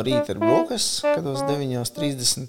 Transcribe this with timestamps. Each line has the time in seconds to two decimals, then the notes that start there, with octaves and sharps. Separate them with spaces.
0.11 D4
0.41 E4
1.04 D4
1.34 C#4
1.97 D4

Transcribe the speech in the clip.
rīta ir brokastis, kad uz 9.30,